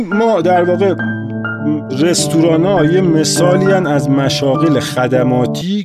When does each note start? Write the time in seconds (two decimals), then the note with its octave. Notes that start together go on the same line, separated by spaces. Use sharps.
0.11 A3 F6
0.41 A2
0.56 G6
0.70 A2
0.99 A2 G6
1.29 A3
1.45 F6
1.59 A3
1.89 G3
2.18 D3
2.47 D3
2.77 D3 G6
3.07 G3
3.36 D3 G6
3.66 A3 F6
3.95 D3
4.25 D3
4.54 D3 D6
4.83 D3
5.14 D3
5.43 A3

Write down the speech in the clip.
ما در واقع رستوران ها یه مثالی هن از مشاغل خدماتی